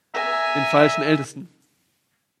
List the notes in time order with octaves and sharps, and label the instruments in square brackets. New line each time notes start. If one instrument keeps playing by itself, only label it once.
[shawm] E5 [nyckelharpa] G#5 [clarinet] A#5